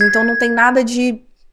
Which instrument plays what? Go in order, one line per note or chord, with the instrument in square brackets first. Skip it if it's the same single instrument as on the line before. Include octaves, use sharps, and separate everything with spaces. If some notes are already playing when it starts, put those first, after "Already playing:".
[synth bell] G#6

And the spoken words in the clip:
Então não tem nada de,